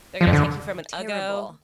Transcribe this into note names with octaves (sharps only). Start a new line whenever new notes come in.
F3
F2
D3